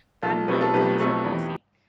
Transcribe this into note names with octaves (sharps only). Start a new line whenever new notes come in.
B1 F4 A4
B2 A3 C4 G4 B4
F4 A4
B1 G4 B4
B2 A3 C4
E2